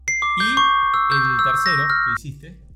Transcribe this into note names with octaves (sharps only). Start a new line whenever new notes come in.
C7
D6
G6
C#6
E6
G6
E6
A#6
F6